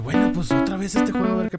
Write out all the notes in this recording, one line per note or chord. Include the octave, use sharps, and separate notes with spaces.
B3 D4
C#4 E4
B3 D4
B3
A3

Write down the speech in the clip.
bueno, pues otra vez este juego, a ver qué